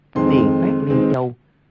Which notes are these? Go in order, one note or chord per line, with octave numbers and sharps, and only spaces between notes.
F2 D#3 G#3 C4 C6
D#3 G#3 C4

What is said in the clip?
tiền phát liên châu,